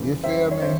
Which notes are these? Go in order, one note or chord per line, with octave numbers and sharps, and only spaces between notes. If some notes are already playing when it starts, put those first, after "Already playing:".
Already playing: C#3 E3
C#2 C5 E5
C#5
C#3 C5 E5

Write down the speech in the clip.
You feel me?